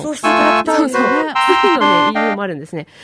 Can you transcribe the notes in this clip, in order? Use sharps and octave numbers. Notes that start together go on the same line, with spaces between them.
A3 F4 G#5 C#6 E6
A4
F#4 B4 C5
G5 A#5 C6 E6
D4 C6
D4 D#5 F5 G5